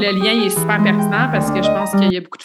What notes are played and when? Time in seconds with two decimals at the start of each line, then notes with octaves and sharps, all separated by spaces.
0.07 D#6
0.20 G4
0.38 G#4
0.56 E3
0.79 G#3
0.98 G5
1.13 D#3
1.34 D2
1.47 D4
1.64 D#5
1.79 A#5
1.93 G3